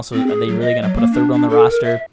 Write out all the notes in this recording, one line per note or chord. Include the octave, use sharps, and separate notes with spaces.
C4
G#4
F#3
D#5
F#3
A#3
D4
D4
A4
A#4
E5